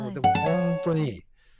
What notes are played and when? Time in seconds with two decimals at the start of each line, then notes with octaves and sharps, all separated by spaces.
0.24 F#5
0.35 A5
0.46 C#5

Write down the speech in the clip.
もうでも本当に、